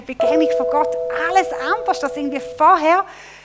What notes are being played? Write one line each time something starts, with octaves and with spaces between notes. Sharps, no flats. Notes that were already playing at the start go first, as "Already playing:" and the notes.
B4 E5